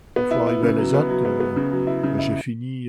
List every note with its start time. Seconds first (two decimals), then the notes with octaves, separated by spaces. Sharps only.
0.16 B3
0.31 E4
0.47 E4
0.63 C#3
0.78 F#3
0.94 B3
1.10 F#3
1.25 B3
1.40 B3
1.56 C#3
1.72 F#3
1.87 E4
2.03 C#3
2.19 E4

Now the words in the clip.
une fois arrivé à l'ESAT, euh, ben, j'ai fini